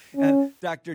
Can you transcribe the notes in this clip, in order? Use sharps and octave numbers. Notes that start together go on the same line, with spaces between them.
C#4